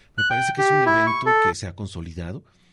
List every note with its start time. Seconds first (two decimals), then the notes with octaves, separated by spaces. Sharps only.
0.18 F#6
0.30 G5
0.58 G4
0.86 E4
1.07 C#6
1.26 A4